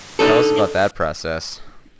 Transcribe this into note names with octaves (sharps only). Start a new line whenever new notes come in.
D4 D#4 A4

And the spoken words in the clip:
Tell us about that process.